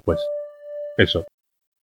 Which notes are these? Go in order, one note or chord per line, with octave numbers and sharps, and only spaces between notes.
D5